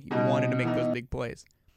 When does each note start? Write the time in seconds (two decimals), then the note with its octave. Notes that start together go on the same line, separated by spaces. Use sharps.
0.11 B2 G3 D#4
0.63 E3 B3 D#4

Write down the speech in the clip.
He wanted to make those big plays.